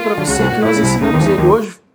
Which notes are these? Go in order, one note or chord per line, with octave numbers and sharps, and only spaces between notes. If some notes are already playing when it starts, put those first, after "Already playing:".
Already playing: F4
D3
C#2 C#3 F#4
C2 C3
A#2
A#2 E4
C#3
C2 C3
C#2 C#3 D#4
D#2 D#3
F3
E2 E3
D#2 D#3